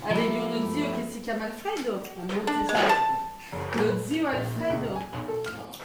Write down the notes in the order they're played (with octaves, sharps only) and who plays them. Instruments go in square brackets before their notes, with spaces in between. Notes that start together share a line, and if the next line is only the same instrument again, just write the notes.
[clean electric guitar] F3 F#3 A3 B3 E4 G4
[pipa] D4
G#3
A5
[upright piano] F#1
A#2
B4
F7
A#1
A#2
C#2
G#5
B1
A4
F6